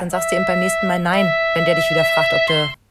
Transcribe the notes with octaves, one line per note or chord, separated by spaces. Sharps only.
E5
E5
C6